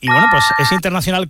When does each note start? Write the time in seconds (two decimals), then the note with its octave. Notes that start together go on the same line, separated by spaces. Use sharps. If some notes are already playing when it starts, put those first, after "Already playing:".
0.07 A5 D6 F6 A#6
0.28 A6
0.50 G6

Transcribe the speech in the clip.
y bueno, pues es internacional